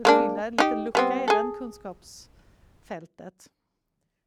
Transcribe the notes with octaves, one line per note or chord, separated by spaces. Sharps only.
G#3 A#3 D4
D#4 G4
G3 B3 C4
G#4 A4